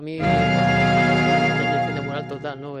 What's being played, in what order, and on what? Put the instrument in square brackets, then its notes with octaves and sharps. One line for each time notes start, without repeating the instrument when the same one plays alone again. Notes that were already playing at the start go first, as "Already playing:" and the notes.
[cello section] D#2 B2 F#3 G#4 F5